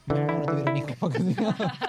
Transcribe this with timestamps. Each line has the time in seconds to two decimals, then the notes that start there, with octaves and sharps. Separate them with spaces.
0.10 D3 E3
0.29 E4
0.48 E3
0.67 E4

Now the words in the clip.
Menos mal que no tuvieron hijos, porque si no,